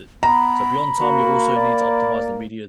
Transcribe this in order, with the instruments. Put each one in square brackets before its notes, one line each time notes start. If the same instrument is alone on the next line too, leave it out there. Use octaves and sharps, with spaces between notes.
[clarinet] B3 [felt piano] A#5 [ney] B5
[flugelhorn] A#3 [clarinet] F#4
[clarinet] D5